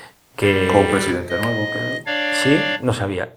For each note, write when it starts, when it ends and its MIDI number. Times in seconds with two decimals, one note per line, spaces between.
0.41 1.11 55
1.30 1.97 75
2.06 2.75 62
2.06 2.75 73
2.06 2.75 74
2.06 2.75 77